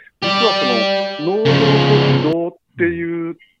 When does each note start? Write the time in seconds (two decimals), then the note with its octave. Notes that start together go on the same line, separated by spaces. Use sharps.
0.22 G4 D5
1.45 C#3 F3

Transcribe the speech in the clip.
実はその能動と受動っていう、